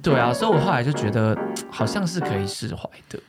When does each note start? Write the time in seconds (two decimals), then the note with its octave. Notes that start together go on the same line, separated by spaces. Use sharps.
0.09 E2 C#3 F#3 A#3 E5
0.20 D5
0.30 C#5
0.40 B4
0.52 C#2 C#3 F#3 A#3 A#4
0.94 C#2 C#3 F#3 A#3
1.36 C#2 C#3 F#3 A#3 G4
1.79 C#2 C#3 F#3 A#3
2.21 G2 D3 G3 F#4
2.36 G4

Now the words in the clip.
对啊，所以我后来就觉得好像是可以释怀的。